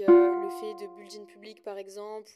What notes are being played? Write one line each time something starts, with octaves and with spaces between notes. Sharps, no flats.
F4 F#5